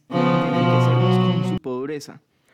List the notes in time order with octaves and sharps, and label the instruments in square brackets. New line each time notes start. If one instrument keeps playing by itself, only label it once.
[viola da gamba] C#3 F3 B3
B2 F3
F#3